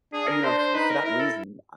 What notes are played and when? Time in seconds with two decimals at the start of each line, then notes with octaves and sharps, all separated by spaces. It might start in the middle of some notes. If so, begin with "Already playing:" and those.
0.12 D4 G#4
0.27 A#4
0.43 D4 C5
0.59 C5
0.74 D#4 B4
0.90 A#4
1.04 E4 A#4
1.20 A4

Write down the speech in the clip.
and you know, for that reason,